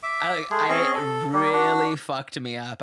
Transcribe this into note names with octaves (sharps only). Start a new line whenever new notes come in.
E5 D6
G#3 A3 G#4
C4 C#4 G#4 D#5
A4
G3 A#3
D4 F#4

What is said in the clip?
I, I really fucked me up.